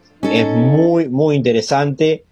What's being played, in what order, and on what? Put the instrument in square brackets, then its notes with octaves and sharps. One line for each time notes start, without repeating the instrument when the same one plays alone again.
[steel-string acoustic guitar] C#4 A4 [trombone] D#4